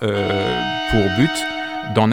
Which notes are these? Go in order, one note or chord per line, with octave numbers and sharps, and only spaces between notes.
D#4 E5 F#5